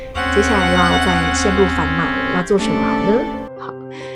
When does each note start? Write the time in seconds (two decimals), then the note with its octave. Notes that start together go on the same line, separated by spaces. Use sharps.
0.15 D#2 C4 C#4 F#5
2.57 A3 C#4 D4 A4 D5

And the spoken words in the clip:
接下来又要再陷入烦恼了，要做什么好呢？好，